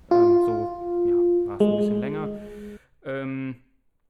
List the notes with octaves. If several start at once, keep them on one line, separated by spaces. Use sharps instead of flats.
F4
G#3